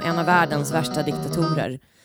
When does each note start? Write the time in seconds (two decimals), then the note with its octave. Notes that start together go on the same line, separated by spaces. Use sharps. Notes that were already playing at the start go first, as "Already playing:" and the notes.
Already playing: D#4
0.11 F#3
0.31 C#2
0.51 C#2
0.71 B2
0.91 F#3
1.11 D#2
1.31 D#2
1.42 D#4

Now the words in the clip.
en av världens värsta diktatorer